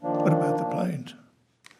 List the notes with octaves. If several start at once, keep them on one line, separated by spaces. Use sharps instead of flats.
D#3 F3 A#3 D4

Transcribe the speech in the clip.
What about the planes?